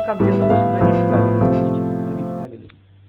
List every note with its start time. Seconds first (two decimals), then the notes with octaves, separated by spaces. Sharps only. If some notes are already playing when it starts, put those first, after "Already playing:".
Already playing: E5
0.20 A2 G3 B3
0.42 E5
0.50 A2 G3 B3 F5
0.81 A2 F3 B3
1.10 A2 F3 B3
1.41 C3 F3 A3